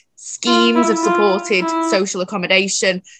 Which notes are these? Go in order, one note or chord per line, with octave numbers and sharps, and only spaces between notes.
F4
E4
F4
E4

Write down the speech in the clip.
schemes of supported social accommodation.